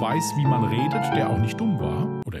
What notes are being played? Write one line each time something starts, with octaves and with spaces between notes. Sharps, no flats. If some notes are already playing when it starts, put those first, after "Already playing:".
Already playing: A2 E3 G#3 A5
A#5
C#3 E3 A3 A5
G#5
F5
F#5
A2 E3 G3 G5
C#3 F#3 A3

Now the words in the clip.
weiß, wie man redet, der auch nicht dumm war oder